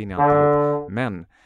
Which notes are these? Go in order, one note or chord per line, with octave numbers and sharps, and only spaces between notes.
D3